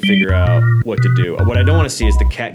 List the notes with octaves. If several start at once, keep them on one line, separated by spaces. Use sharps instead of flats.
G3
F2
A#2
B2
F#2
F#2
B1